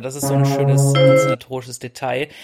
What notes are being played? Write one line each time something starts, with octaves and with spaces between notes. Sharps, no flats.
C#3
E4 C5